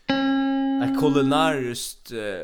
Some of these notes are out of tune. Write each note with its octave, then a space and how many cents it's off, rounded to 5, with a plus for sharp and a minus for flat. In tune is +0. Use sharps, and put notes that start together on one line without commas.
C#4 -40